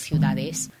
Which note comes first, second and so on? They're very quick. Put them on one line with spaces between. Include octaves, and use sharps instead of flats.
D#3 C4 G#3